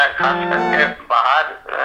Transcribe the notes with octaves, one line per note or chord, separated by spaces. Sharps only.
F3 G3 F4 A5
A3 A#3 F#5